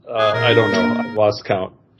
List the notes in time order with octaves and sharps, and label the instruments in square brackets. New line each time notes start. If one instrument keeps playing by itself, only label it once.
[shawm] G#4 [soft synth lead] F#6
[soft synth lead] A#2 [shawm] A#4
[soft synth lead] D4
A#3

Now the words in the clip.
Uh, I don't know. I've lost count.